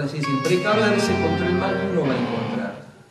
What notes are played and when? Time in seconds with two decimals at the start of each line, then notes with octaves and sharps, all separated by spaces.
0.24 C4 C#5
0.69 A#2 A3 A#3 G4 A#4
1.07 F#2 C3
1.65 A#4 C#5 D5
2.05 D#2 G#2 D3